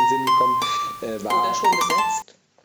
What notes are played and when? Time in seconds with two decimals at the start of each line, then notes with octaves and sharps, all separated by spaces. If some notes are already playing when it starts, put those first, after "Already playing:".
Already playing: A#5
0.27 C6
0.62 D6
1.30 C6
1.64 A#5
1.72 C6
1.81 D6
1.90 C6
1.98 A5